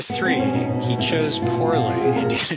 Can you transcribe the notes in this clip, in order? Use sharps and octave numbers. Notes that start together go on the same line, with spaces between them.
B2 B3
B2 C4
B2 C#4
B2 D#4
B2
B2
B2 E4
B2
B2
B2 F4
B2
B2
C3 F4
C3 G#4
C3 A#4